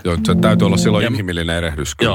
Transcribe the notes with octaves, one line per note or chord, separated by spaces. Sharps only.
A3
F3
A#2
F3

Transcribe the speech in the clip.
joo, se täytyy olla silloin Ja- inhimillinen erehdys kyllä.